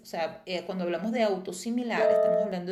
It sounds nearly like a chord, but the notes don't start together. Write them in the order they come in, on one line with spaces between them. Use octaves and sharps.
A4 E5 D#5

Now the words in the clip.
o sea, eh, cuando hablamos de autosimilar, estamos hablando